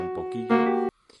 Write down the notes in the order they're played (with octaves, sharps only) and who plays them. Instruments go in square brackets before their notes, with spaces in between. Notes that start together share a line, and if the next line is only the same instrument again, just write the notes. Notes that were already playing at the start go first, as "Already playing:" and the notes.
Already playing: [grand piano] F#4
[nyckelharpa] A#3 [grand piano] F#4
[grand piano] G4